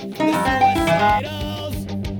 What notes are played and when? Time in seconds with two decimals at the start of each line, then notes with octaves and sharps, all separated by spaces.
0.20 D#4
0.32 F2
0.45 C4
0.61 G5
0.75 E4
0.87 E3
0.99 G#3